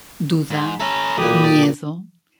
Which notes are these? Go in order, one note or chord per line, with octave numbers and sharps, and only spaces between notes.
G#2
C#4 A4 B4 E5 G#5 A#5
B1 A#2 E3 G4 D#6
D5